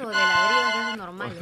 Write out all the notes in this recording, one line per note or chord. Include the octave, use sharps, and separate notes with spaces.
E5 A5 C6 F#6